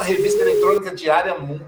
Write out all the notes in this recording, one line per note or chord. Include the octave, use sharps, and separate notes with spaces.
G4
G#4
A#4
G#4